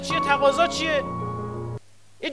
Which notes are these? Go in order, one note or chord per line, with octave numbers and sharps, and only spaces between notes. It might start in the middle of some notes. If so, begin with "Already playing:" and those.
Already playing: F2 C#4
D#3 C#6
G#3
G#3
C#4
F2
F2
A#2
G#3
G#3
A#2